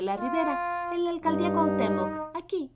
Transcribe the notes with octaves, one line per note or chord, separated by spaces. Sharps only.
F4
G2 D#4